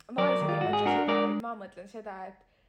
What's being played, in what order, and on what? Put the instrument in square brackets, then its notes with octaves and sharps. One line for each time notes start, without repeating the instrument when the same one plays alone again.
[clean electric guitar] F#3 A#4 D5
D#3
F4
G#2 F#4
G#4
D4 F#4 A#4
G#3 A#4 D5